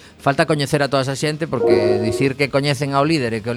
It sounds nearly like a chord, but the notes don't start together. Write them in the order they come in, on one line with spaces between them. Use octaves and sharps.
A#4 F4 D#5 F#4